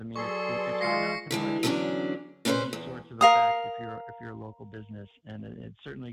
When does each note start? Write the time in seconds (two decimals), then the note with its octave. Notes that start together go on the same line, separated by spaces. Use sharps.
0.16 F#3 G#4 A4 B4 D5 C6 C#6
0.81 G#3 F4 A#6 C7 C#7
1.31 D3 E3 G#3
1.63 E2 D3 F#3 A3 C#4 D4
2.45 A#2 C#4 D4 F#4 B4 C5
2.73 E2
3.21 A#4 F5 D#6